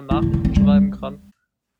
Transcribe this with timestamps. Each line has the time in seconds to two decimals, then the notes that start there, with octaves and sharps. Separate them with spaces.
0.11 E4
0.22 D3
0.33 C4
0.45 C4
0.56 G3